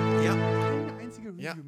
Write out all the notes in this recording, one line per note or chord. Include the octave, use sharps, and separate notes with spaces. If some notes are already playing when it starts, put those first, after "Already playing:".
Already playing: A2 E3 A4